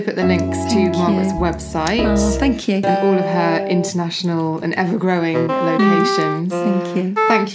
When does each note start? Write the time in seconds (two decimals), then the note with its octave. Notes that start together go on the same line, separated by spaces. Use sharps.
0.22 F#2 E5
0.46 E4 G#5
1.38 D2
1.98 C2 E4 A#4 D5 D#5
2.83 G3 G4
5.34 B2
5.49 C4
5.79 G4
6.51 F3
7.16 A4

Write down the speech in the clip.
put the links to Hmm. Margaret's you. website. Oh, thank you. And all of her international and ever growing hmm. locations. Thank you. Thank